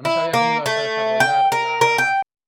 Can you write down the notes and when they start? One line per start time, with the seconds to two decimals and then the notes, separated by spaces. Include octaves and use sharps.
0.05 E4
0.34 A#3
0.66 A3
1.20 G5
1.52 A#4
1.81 A#4
1.98 G5